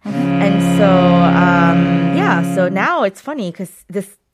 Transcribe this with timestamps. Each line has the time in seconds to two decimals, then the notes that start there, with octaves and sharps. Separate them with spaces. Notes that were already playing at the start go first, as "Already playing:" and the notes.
0.11 C#3 F3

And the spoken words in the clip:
Mm-hmm. And so, um, yeah, so now it's funny because this